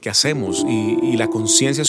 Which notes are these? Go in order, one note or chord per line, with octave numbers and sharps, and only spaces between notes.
D4
G4
E4
D4
E4
F4
E4
D4